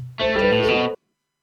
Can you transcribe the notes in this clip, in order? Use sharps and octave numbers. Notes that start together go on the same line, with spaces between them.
A3 C5
G3 A4
B4
A2
A4
B2